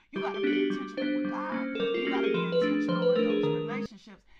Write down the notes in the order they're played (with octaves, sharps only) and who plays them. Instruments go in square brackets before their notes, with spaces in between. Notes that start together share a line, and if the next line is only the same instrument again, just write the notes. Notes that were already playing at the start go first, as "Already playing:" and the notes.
[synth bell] G3 G4
G4
B3 D4 F#4
G4
G3
B3 D4 C5
G3
A#3 C#4
A4
G3 A#4
F4
A#3 C#4 F#4
G4
G#4
F3 A4
B4
A3 D4
F3 C5
B4
A3 D4 A#4
G#4
D#3 A#4
G#3